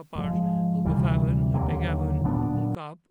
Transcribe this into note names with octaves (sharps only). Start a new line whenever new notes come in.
G#2 F3 G#3
D2 C3 E3 G3
D#2 D3 F#3 A#3
A#2 F#3 B3 D4